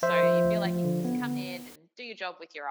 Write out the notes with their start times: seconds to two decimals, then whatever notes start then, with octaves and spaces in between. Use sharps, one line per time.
0.02 F3 C5 E5
0.23 F3
0.44 D2
0.65 F3
0.84 D3
1.05 B3